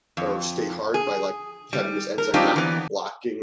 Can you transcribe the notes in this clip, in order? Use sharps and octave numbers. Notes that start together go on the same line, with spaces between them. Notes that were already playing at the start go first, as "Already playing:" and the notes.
F2
G#4
G3
A#4
F#3 C4 D4 D#4 F4 G4
E3 B3